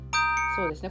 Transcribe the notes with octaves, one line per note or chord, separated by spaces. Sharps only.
A#5 D#6 G6 D7
C#7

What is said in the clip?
そうですね。